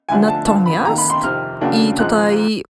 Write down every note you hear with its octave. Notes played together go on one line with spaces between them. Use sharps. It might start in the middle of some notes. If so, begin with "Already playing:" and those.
D2 D3 F3 A3 D4 G#5
A5
G2 D3 F3 A5
B5
F1 D#2 D#3 A#5
B5
C6
F2 C3 D#3 F6
D#2 C#3 F#3 A#3 D4
G#1 G#2 F3 G#3 F#6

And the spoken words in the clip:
Natomiast, i tutaj